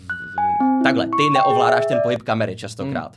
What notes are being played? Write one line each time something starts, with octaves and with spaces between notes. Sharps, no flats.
F#6
G#5
C4
E4
C#6
G5
G#4
E5
D5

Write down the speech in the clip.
v, takhle, ty neovládáš ten pohyb kamery častokrát.